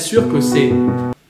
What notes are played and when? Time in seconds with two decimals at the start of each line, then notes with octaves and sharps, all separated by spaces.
0.16 B2
0.34 B3
0.52 F#4
0.70 B2
0.88 B2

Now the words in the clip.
sûr que ces